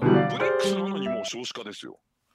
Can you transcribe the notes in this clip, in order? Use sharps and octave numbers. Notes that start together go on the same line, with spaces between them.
B2 D3 E3 F#3 G3
D5 F5
G4 G#4 C5 D5 F6
G3 G7
E5